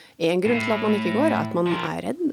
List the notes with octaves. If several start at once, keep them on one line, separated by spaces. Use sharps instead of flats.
A2
F3 A#4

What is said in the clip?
en grunn til at man ikke går, er at man er redd.